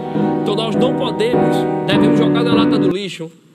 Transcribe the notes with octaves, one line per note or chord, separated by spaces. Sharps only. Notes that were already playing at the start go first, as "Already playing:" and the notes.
Already playing: D#3 G3 B3 D#4 F#4
D#3 G3 B3 D#4 F#4
D#3 G3 B3 D#4 F#4
D#3 G3 B3 D#4 F#4
D3 F#3 B3 D4
D3 F#3 B3 D4